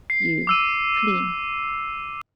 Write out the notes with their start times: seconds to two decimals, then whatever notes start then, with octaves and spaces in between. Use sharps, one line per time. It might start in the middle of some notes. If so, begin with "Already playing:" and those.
0.10 C7
0.47 D6 E6 D#7